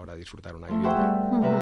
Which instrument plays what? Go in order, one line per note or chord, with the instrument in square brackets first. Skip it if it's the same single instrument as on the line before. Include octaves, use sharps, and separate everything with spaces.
[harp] F3 A3
F#4 G#4 C5 E5 G5 B5
A2 G3 A3 B3
A2 C3 A#4 B4 E5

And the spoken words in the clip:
hora de disfrutar una vivienda.